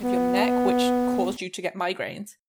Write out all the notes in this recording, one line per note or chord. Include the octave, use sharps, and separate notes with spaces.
B3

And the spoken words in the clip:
of your neck, which caused you to get migraines.